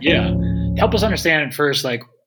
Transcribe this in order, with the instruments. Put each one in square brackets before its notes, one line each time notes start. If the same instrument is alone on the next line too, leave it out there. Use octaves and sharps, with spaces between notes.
[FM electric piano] G#1 D2 A2 F3 C#4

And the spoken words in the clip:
yeah, help us understand first, like